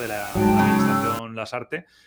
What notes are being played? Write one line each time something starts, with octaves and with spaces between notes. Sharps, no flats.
F#5
G#2 F#3 G5 A5
C#3
E6